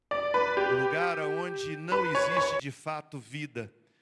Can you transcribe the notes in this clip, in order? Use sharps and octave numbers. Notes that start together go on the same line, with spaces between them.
D5
B4
G4
B4
C#5
C#5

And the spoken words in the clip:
o lugar onde não existe de fato vida.